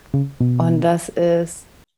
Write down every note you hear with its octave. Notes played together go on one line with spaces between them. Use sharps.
C#3
B2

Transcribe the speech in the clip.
Und das ist